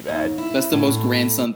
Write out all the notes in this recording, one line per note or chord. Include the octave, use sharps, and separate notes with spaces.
D#2
E4
A2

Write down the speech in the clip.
bad. That's the most grandson